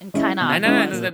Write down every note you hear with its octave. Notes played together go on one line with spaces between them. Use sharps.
G#3 C#4 E4
B2
G#3 C#4 E4
A#2